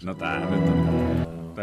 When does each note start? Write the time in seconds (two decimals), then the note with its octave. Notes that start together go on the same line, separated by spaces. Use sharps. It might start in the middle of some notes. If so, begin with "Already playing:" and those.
0.10 F#2 E3 B5
0.57 E2 B2